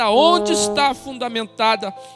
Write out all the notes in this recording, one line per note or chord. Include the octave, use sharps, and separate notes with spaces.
G#3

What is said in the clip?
aonde está fundamentada